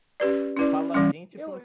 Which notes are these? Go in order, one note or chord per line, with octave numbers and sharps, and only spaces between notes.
C#4 G4 B4 D5
C#4 E4 B4 D5
E3 G3 C#4